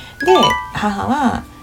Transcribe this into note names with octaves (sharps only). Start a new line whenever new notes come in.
G#6
A5
D6
B5
B6